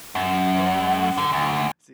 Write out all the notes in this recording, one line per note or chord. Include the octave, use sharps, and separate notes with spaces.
F#2
D3
D2